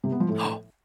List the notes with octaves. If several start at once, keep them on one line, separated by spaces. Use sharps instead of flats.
C3
B3
F3
A2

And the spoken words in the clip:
Ja.